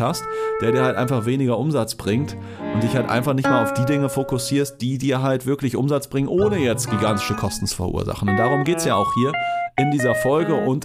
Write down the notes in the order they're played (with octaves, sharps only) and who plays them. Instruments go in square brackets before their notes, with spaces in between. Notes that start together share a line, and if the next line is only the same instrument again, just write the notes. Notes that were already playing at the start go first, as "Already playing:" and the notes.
[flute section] A4
[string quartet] G2 A#3
A2 F3 G#3 D4
[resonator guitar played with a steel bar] C#4
[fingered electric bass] F2 G#2 C3 [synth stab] G4 G#4 B4
[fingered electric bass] A#2 C#3
[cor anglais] B3 [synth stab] D4 F4 D5
[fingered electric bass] A3 [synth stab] G#5
[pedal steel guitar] F#4
E3
C#6
F5
F#5
D#5
G#3